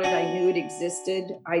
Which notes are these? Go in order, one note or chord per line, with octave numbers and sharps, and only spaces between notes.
D4 F#4 G#5